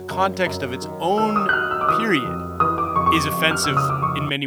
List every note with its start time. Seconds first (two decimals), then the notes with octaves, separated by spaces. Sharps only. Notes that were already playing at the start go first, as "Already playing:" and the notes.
Already playing: F#2 F#3
0.11 F#2
0.46 F#2
0.82 D#3
1.18 D#3 E6
1.36 D#6
1.49 F#6
1.53 F#3 F6
1.71 E6
1.81 D6
1.89 E3 D#6
2.25 F2
2.60 E3 D#6
2.78 D6
2.96 F2 C#6
3.06 C#6
3.14 D6
3.31 F2
3.51 F6
3.64 C#3 E6
3.77 D#6
3.90 D6
4.02 F2 C#6